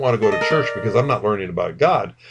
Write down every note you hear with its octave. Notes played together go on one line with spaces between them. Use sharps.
A4
D#5
A#4
D5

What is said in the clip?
want to go to church because I'm not learning about God,